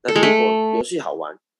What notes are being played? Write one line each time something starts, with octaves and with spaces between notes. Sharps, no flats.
A4
G#3
A3